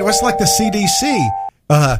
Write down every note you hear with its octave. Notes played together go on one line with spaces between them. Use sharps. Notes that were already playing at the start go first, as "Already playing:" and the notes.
Already playing: A#4 D5 D#5 F5
G5
G5
G5
F5
G5
G5
A5
G5